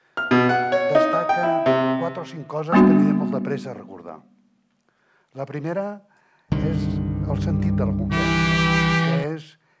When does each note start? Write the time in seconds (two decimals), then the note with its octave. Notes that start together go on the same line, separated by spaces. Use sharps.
0.17 F6
0.31 B2
0.49 F#5
0.72 C#5
0.95 D#4
1.13 D#6
1.29 G5
1.43 E4
1.66 C3
2.72 G3 A#3 B3 D4 F#4
6.52 C2 G2 D3 D#3
8.12 E3 G4